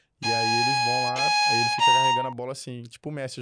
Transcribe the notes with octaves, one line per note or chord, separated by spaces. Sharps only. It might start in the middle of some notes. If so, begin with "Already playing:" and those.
G#5
G#5
A#5